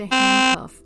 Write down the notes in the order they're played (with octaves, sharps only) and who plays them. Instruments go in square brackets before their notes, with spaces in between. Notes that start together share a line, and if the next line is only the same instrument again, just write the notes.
[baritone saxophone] C4